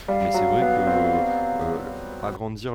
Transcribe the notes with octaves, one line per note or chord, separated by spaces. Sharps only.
G3 F5
F#3
B3
C4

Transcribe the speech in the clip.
Mais c'est vrai que euh, agrandir